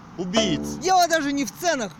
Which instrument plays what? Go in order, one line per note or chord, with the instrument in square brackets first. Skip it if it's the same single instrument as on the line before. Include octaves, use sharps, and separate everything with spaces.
[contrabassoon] D2 [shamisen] F4 E5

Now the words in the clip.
убийц. Дело даже не в ценах.